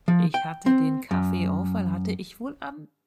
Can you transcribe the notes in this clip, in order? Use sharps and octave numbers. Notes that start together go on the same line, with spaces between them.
F3
G5
C4
F#2